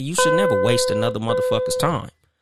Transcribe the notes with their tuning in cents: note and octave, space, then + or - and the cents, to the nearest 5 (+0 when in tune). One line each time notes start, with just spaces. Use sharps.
B4 +45
B4 +45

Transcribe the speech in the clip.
You should never waste another motherfucker's time.